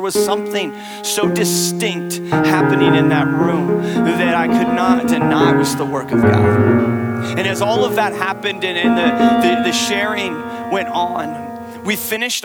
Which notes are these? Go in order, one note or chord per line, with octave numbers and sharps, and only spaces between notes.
G#3
F3
D#3
C#3
C#3
D#3
F3
G#3
A#3
B3
A#3
B3
B3
A#3
D#3
C#3
A#2
G#2
G#2
B2
A#2
G#3
A#3
B3
A#3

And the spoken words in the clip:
was something so distinct happening in that room that I could not deny was the work of God. And as all of that happened and, and the, the, the sharing went on, we finished